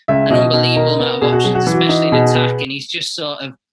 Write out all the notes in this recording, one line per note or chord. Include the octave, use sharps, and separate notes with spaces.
C#2 E5
B2 D#5
B2
D#4 A#4
B3
B2 G#4
F#4
F#3 G#4
F#4
E3
F#4
D#4
B2 G#4
B3